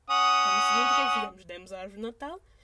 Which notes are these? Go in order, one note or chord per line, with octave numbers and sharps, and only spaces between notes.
C#4 F#5 D#6